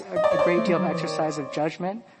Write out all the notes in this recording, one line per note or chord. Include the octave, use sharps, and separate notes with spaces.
D#5
D5
C#5
C5 D5
A3
G3
F#3
F3
E3
D#3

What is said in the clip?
a, a, great deal of exercise of judgment